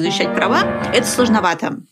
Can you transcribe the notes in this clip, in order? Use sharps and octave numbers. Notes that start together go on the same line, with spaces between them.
G3 G5
A#3 D5
D#5
A#2
D2 D5
D2
D2
G2